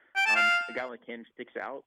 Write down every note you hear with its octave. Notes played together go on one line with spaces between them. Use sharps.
G5
A5
F5